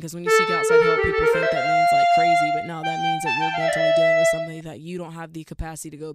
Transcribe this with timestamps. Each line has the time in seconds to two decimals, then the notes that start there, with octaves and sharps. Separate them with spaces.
0.26 A4
0.68 A#4
0.82 A4
0.97 G4
1.11 A4
1.22 A#4
1.32 C5
1.43 E5
1.54 F5
2.83 G5
3.26 A5
3.40 G5
3.53 F5
3.60 E5
3.68 D5
3.75 E5